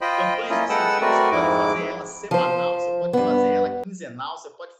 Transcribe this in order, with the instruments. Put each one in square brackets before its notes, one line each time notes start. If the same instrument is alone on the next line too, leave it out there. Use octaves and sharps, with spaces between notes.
[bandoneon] F4 C5 D#5 G5 B5
A#3 C#4 E4 F4 D#5
G#3 A4 B4 F#5 G5 E6
A3 C4 F#4 A#4 B4 D5
F2 G#2 G#3 E4 D6
[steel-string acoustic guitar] F3 C5
G2 B3